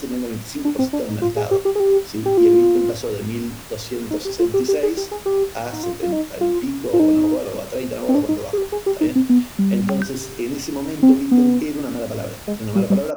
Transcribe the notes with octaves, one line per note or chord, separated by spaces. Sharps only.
D4
C4
D4
D#4
F4
G#4
G4
G4
G#4
G4
G4
F4
D#4
G4
F4
G4
G4
G#4
G4
G#4
G4
D#4
F4
F4
D#4
F4
F4
D#4
C4
D4
D#4
G#4
G4
G#4
G4
D#4
C4
B3
G3
C4
B3
G#3
G3
G3